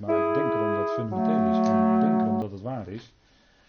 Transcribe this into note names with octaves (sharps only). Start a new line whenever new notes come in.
E4 G#4
F#3 A3